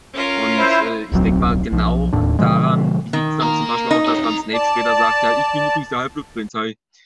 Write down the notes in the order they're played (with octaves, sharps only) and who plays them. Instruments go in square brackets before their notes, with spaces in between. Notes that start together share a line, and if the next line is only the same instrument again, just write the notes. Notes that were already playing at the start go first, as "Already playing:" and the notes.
[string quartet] C#4 F4 A#4
[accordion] E4 C5
[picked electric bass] D1 B1 F#3 C4
B1 F3
D1 D#2 A2 D4
B2 D3 F3 G#3
[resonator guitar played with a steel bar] D#3
[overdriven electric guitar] A#3 A#4
[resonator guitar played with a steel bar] D#4
[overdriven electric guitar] C#4 G4
F2 A#5
[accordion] D5 A5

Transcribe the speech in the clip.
Und äh, ich denke mal, genau daran liegt es dann zum Beispiel auch, dass dann Snape später sagt, ja, ich bin übrigens der Halbblutprinz, hey.